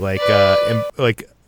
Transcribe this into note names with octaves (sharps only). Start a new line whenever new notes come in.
B4 D5